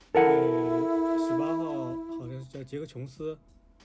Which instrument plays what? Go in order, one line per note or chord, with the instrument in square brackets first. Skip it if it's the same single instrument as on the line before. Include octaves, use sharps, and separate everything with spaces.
[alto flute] E4 [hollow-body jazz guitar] A4 A#4 F#5